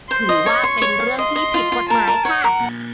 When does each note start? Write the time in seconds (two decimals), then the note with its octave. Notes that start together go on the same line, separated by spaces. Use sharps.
0.10 C5 C6
0.29 D#5
0.46 C#5 C#6
0.64 C6
0.82 C#5
1.00 F5
1.18 D#5 C6
1.36 D#5
1.54 F4
1.72 F4
1.90 A#4 A5
2.08 A#4
2.25 C#5 F#5
2.44 A#4